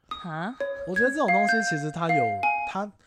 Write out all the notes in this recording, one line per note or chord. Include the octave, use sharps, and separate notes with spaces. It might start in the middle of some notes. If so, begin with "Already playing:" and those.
D#6
C#5
G#6
F5
G6
F5
G#5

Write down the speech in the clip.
哈，我觉得这种东西其实它有它。